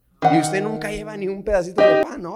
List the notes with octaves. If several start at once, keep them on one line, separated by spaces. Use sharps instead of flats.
D#3 F#5
D#4 G4 D#5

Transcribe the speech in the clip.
Y usted nunca lleva ni un pedacito de pan, ¿no?